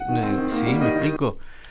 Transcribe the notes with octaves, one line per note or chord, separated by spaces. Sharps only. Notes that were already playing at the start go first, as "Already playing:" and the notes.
Already playing: F#5
D#3
C4
D#3
A#3
G3
D#3 D#5
D#3